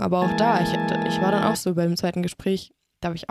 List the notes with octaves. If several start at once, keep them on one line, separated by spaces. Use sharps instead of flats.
E3 G#3 A#3 G#5 A5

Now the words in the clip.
Aber auch da, ich, ich war dann auch so beim zweiten Gespräch, da habe ich